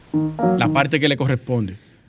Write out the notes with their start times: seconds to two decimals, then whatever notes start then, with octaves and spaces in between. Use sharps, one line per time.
0.14 D#3
0.39 F#3 A#3
0.64 D#3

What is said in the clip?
la parte que le corresponde.